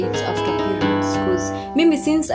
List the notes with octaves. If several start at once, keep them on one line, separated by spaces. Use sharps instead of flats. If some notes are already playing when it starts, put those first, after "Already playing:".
Already playing: G#2 B3 A#4
D#4 G#4
E4
D#4
D#4
G2 E4
G3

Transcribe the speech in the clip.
it after periods cause mimi since